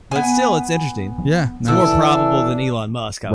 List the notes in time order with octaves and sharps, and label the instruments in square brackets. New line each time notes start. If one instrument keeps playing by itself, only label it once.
[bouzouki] B3 G#5
[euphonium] E3 [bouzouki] D4 [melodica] A4